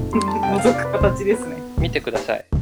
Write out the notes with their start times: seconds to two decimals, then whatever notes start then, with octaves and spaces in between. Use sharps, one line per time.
0.13 G3 C6
0.28 A5
0.43 C3 G5
0.58 F5
0.73 C3 D5
0.85 B4
0.93 C5
1.04 C4
1.33 B3 B4